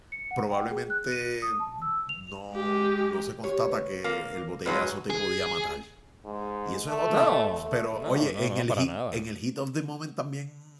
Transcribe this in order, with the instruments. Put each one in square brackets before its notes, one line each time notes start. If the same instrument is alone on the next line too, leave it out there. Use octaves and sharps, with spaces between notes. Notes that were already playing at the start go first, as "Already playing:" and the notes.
[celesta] C#7
F#5
G5
G#4
F#6
D#7
D#6
A5
E6
F7
[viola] G#3 G4
[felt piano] G4 [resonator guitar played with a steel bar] C#5
[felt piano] B4
[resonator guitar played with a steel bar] A#3
[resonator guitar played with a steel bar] G2 F#3 G#3 [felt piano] B4 A#5 F6
[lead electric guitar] G#4
[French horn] G#2
A3
A3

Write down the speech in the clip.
probablemente no, no se constata que el botellazo te podía matar. Y eso es otra. pero oye, en, el hit, en el hit of the moment también